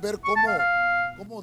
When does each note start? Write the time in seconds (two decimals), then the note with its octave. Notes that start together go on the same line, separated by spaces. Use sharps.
0.24 C#6
0.36 A5
0.47 F5
0.59 F5